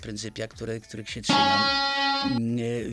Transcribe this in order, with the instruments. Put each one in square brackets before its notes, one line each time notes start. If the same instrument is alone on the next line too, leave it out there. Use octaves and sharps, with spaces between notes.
[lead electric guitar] C#4 G#5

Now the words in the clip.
pryncypia, które, których się trzymam, Y,